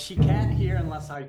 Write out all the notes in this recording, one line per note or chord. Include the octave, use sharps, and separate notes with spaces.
D1 A#2 D3 E3